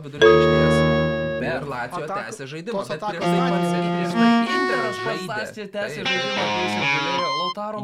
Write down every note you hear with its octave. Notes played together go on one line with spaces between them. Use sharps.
D#2 F4 A4 C#5 D#6
F3
A#3
F#4
C4
G#2
C#3
C6